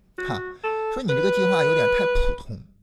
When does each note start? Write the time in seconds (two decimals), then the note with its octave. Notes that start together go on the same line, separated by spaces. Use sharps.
0.18 F#4
0.64 A4
1.09 B4